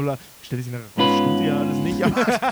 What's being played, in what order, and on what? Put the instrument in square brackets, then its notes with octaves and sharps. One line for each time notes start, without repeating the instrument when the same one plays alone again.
[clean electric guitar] G#2 B3 C#4 F4 B4 B5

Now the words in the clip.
bla. Stellt sich nachher raus, stimmte ja alles nicht, aber